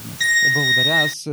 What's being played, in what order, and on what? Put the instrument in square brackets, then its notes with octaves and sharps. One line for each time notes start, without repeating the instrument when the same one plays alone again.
[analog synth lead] A#6